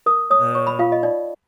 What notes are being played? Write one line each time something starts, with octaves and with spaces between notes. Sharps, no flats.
A#4 D#6
C#5 D#6
C#5 C#6
B5
F4 F5
D#5
D#4 D5